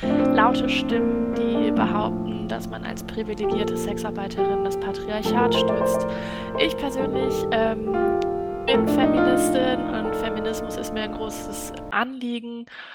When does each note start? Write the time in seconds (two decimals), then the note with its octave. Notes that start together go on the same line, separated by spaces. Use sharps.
0.02 A2 F3 C4
0.10 D4
0.19 C4
0.90 A#3
1.33 A#3
1.55 D4
1.76 A2 F3 F4
3.43 G4
3.50 A#2 F3 A4
4.38 G4
5.25 F3 A4
5.28 A2
5.40 A#4
5.54 C5
5.69 D5
5.81 C5
5.94 D5
6.55 C5
6.99 G2 D#3 A4
7.13 G4
7.21 A4
7.27 G4
7.86 G4
7.94 F4
8.01 G4
8.68 A#4
8.73 A2 F3 A4
8.87 D4
9.03 D#4
9.17 F4
10.04 A4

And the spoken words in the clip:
laute Stimmen, die behaupten, dass man als privilegierte Sexarbeiterin das Patriarchat stützt. Ich persönlich ähm, bin Feministin und Feminismus ist mir ein großes Anliegen